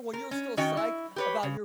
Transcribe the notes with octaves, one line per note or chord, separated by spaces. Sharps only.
A#4
C#4
D#3 C#4 F#4 D#5 G5
E4
G4 B4 C#5
C#3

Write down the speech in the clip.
when you were still psyched about your